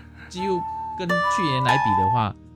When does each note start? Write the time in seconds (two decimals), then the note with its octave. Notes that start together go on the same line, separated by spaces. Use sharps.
0.38 A5
1.09 D5
1.24 B5
1.68 G#5 A5